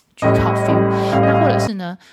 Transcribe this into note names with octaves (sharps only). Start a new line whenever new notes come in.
A1 A2 G3 D#5
A1 A2 G3
A1 A2 G3 F5
D#5
F5